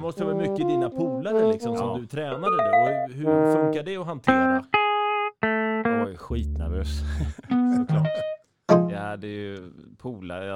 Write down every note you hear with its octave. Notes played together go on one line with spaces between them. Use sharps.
G3
F4
C4
A3
A#3
B4
A4
E5
F5
D#5
D#3
C4
G#4
A3
A#3
D2
B3
D#3
D#5
F3 G#3 D#4 G#4 C5